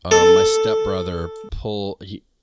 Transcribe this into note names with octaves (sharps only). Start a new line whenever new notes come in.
A4